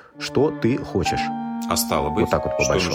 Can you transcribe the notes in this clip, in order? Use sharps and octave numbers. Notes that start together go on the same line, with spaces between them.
D3 D4
A#3 G5
F#5 A5
C#5 D#5